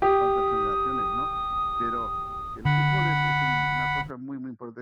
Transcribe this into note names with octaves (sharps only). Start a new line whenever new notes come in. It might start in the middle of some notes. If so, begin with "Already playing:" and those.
G4 D#6
D3 F#5 B5